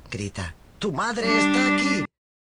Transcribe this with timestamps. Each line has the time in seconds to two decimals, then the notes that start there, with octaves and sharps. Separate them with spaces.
1.20 G3 D4